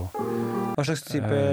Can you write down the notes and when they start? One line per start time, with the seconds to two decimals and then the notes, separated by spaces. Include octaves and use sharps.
0.14 G#4
0.19 A#2 G4
0.42 G3
0.54 G4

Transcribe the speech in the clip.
og Hva slags type,